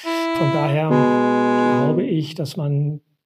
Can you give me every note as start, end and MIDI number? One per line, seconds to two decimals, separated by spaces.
0.06 0.74 64
0.90 2.21 47
0.90 1.97 56